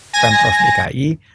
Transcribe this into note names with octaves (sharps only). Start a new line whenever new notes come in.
G#5 A#6